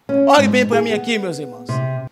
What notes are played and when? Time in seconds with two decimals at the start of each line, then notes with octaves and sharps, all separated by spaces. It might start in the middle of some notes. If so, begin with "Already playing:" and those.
0.09 C#4
0.37 G#2
0.72 G#4
0.90 B3
1.69 C3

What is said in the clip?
Olhe bem para mim aqui, meus irmãos.